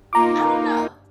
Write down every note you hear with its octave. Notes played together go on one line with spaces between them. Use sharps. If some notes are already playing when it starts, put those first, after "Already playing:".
A#3 D#4 F4 A#5 D6